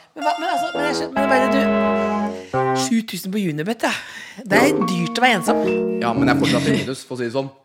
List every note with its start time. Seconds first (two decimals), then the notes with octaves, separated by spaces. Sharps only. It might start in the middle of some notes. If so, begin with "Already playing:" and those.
0.21 F5
0.74 E2
1.16 F#2 G#3 E5
2.54 C3 G4
4.51 D#3 C4 D4 G4 G#4 A#4
4.80 A#3 C#6
5.46 A3 D#4 A#4 D#5 G#5
5.63 F#3 A3 A#4 E7
6.15 F#2 C#3 C#4 D#4